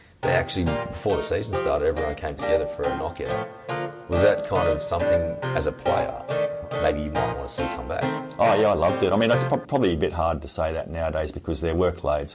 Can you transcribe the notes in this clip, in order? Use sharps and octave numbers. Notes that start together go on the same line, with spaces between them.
C3 D#3 A3
A#2 G3 A#3 F4
A3 D#4 A#4
F3 C4 G4
D3 G3 A#3
G3 A#3 D4
A2 F3 C4
A2 F3 A3
D3 F3 A#3 F4
D#3 A3 D4
D3 A3 D#4
A2 G3 D4
C3 F3 C4
A#2 G3 C4
D#3 A3 D4
D#3 A3 D4
A#2 F3 A#3 D#4
A3 C4 F4 A4
D#3 A3 C4
D3 F3 A3 D#4
A2 G3 C4 G4
C3 F3 A3